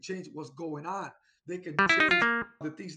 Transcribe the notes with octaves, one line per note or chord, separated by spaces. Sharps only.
G3
E4
D#4
F4
A#3